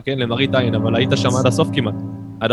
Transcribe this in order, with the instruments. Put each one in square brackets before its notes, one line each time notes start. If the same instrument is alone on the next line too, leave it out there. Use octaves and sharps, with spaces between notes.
[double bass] A1 G2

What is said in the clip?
כן, למראית עין, אבל היית שם עד הסוף כמעט, עד